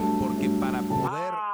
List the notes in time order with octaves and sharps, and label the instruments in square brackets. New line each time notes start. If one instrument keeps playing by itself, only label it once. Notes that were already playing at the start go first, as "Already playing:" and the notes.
Already playing: [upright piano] G2 F#3 A3 A4 A5
G2 F#3 A3
C#3 F#3 A4 A5